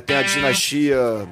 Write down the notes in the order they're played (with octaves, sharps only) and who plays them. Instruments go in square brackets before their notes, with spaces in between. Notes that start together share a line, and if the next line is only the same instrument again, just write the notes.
[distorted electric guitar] G3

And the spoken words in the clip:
Tem a dinastia.